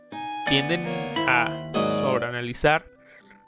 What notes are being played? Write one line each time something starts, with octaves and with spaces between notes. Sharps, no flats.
D#4 G#5
D2 B3 D5
A#3 C#5
D#2 E4 C5 B5
G#2 F#3 A#3 F#4 D5 D#5